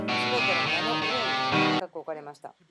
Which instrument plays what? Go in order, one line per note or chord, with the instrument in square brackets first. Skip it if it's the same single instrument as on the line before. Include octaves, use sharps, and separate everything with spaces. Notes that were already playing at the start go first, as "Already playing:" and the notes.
Already playing: [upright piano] A2 G3 D#4
[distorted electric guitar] B2
C3
D#3
D#3
C3
[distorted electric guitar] B2 [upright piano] D#3 G3